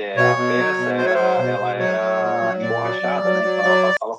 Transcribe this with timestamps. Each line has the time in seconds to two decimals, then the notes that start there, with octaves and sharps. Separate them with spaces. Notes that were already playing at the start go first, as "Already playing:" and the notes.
0.17 B2 C#5
0.36 B2
0.58 F#3
0.78 B2
0.98 F#3 C5
1.06 C#5
1.14 F#3 C5
1.38 B2
1.59 B2
1.79 F#3 C#5
2.00 F#3
2.20 A#2
2.41 F#3
2.62 A#2 D5
2.83 F#3
3.03 F#3
3.23 F#3
3.44 F#3
3.64 F#3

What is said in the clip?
é a peça era, ela era emborrachada, né? Então ela passava